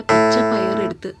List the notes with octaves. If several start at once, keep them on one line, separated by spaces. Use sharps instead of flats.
A2